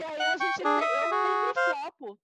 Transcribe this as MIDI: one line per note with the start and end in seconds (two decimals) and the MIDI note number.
0.20 0.33 78
0.20 0.33 90
0.40 0.55 79
0.40 0.55 85
0.64 0.80 62
0.64 0.80 68
0.81 1.11 76
0.81 1.11 87
1.11 1.51 66
1.11 1.51 68
1.56 1.71 72
1.56 1.71 77